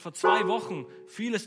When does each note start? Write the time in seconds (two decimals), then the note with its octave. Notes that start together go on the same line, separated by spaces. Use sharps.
0.24 F#4 A4 C5 G#5 A#5 C#6